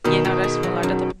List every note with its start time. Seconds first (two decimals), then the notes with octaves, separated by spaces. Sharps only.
0.05 B2 D#3 D#4
0.24 B2 D#3 D#4
0.44 G#4
0.63 F#3
0.83 F#2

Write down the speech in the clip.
yeni araştırmalarda tabii